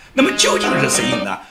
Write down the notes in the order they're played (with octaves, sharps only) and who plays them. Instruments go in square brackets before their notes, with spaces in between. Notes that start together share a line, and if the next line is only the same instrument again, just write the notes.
[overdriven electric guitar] G#3
[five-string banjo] C4 E4 F#4
[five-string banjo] G3 [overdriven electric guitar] D#4
[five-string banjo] D5